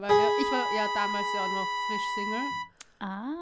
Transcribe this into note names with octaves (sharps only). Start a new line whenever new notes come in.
G#4 B5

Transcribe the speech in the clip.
weil wir, ich war ja damals ja noch frisch Single, Ah.